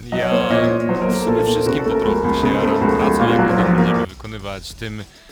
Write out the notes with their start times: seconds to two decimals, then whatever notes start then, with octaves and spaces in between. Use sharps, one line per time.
0.12 F#3 D#5
0.22 C#5
0.31 A#3 C5
0.41 C#5
0.50 A#2 D#5
0.69 A#2
0.89 F#3 C5
1.02 A#4
1.08 A#3
1.15 A4
1.27 A#2 A4
1.47 A#2
1.66 C#3 F#4
1.79 A4
1.86 A3
1.91 A#4
2.05 C#2 A4
2.24 C#2
2.43 C#3
2.51 C5
2.61 A3 A#4
2.71 A4
2.81 C#2 F#4
3.01 C#2
3.07 F#4
3.20 A#2 F4
3.29 F#4
3.39 F#3 A#4
3.49 C5
3.58 A#1 A#4
3.78 A#3